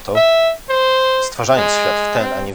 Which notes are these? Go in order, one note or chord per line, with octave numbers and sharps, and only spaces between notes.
E5
C5
G#3
C4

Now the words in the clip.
to, stwarzając świat w ten, a nie